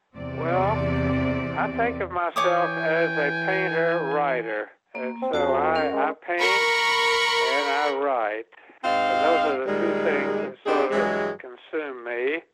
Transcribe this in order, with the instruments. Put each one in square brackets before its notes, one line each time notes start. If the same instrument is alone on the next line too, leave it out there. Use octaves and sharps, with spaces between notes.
[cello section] E2 C3 C4 D5
[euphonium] E3 [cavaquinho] C#5 D6 D#6 [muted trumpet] G5 [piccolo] G#5
[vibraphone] A#3
[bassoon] C4
[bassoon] F2 [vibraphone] F#4 C5 A5
[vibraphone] C#4 A#4
[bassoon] G#3
[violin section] A#4 B5 C#6
[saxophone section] G#2 C4 D#5 F5
A#2 D#3 G3 G#3
B3 C4 D4 D#4 G4 G#4
G2 E3 F#3 G#3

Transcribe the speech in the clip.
Well, I think of myself as a painter writer, and so I, I paint and I write, and those are the two things that sort of consume me.